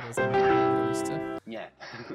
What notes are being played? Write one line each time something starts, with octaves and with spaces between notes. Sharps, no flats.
C3 G3 C5
G4
G4
E4